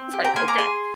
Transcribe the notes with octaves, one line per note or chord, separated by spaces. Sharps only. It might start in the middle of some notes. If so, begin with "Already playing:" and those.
Already playing: C4
G4
G5 A#5
A#3 G#5 C6
A#5 D6
G#4 G#5 C6